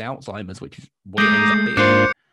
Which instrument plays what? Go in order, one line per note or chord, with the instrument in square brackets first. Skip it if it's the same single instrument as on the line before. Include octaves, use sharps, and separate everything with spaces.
[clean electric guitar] G#3 A3 [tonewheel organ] A#5 D6 D#6 [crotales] G6 C7
[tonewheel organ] G#2 A#3 [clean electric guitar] D4 F4 [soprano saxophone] C5 [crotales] D6 F#6 C#7